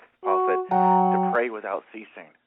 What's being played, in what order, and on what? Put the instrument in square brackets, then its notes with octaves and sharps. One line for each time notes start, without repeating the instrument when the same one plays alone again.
[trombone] F#4
[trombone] F#3 [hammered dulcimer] F#5 G5 A#5